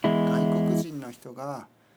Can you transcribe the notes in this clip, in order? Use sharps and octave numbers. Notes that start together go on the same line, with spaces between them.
E2 G#3 E4